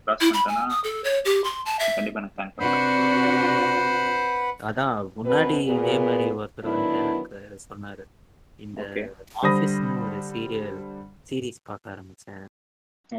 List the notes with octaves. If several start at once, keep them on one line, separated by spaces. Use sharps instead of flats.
E4
B5
G#5
D#6
A4
C#5
G4
C6
A5
E5
C3 D4 F#4 B4 C5 F#5 B5
F#2 B2 C4 B4
A#2 B3 G#4
D3 D#3 F#3 B3 D4 E4
D3 G3 C5 B5 D#6 A#6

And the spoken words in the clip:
கிராஸ் பண்ணிட்டேன்னா கண்டிப்பா எனக்கு தேங்க் பண்ணுவேன் அதான் முன்னாடி இதே மாதிரி ஒருத்தர் வந்து எனக்கு சொன்னாரு. இந்த. ஆஃபீஸ்னு ஒரு சீரியல் சீரீஸ் பார்க்க ஆரம்பிச்சேன்.